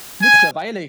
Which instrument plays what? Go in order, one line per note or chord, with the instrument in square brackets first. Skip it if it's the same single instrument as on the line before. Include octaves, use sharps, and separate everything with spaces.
[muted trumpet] G#5